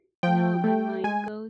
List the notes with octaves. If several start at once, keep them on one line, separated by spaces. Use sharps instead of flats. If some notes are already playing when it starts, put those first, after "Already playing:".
F3 G5
A3
G#3 G#5